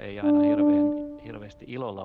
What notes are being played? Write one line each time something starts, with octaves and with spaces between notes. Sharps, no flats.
D4
D4